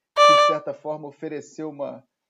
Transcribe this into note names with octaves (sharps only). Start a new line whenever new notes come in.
D5